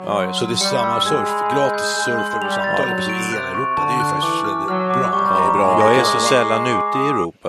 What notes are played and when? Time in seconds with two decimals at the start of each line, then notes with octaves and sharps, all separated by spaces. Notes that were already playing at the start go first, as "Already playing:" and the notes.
Already playing: F#3
0.16 C6
0.38 F6
0.61 G3 C#7
0.84 E6
1.06 G#3 G#6
1.28 B5
1.51 G6
1.74 G6
1.96 G#3 G6
2.19 C6
2.41 G3 F7
2.64 A6
2.86 F#3 F7
3.09 D7
3.32 C3 F#6
3.54 C#6
3.77 D3 A5
4.00 F#6
4.22 E3 D6
4.44 F6
4.68 F#3 F6
4.90 D6
5.13 G3 C#6
5.35 A#5
5.58 G#3 A#5
5.81 A#6
6.04 D6
6.26 C7
6.48 C7
6.71 D6
6.94 D#6